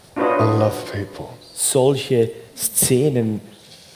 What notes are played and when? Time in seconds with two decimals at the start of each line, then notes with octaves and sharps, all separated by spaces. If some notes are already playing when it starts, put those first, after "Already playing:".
0.16 D4 F4 F#4 B4 C#5 D#5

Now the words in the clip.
and love people. solche Szenen